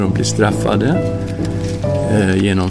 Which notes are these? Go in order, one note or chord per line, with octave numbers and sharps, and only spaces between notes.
A1 A2 E3
A1 A2 E3
A1 G2 E3 B3 E5
A1 G2 E3 B3
G1 F#2 C#3 D5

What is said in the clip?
de bli straffade eh, genom